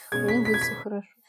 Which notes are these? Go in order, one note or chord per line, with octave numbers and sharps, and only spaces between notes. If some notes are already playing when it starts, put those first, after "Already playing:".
B2 G#3 C#4 G#6
B6
B6
G#6
B6